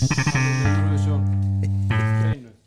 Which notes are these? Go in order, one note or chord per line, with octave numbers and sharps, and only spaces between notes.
C3
D3
C3
D3
C3
G2
A2